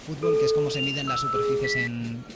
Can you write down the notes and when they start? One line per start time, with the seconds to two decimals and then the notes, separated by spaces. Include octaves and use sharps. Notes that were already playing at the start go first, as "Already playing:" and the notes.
0.23 A4
0.75 F7
1.07 E6
1.33 G#4
1.64 B6